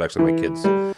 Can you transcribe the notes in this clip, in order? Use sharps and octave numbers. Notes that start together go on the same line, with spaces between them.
E3
G3